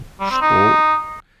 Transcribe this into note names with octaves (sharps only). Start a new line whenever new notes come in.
G3
C4
D#4